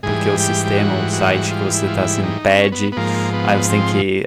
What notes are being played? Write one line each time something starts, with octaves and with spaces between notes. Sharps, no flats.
G#2 E3 G3 G#4
G4
G4
F#4
F#4
F4
E4
F4
E4
D#4
C#4
B3
B3
G#2 F3 A#3
B3
C4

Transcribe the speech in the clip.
porque o sistema, o site que você está assim pede, aí você tem que,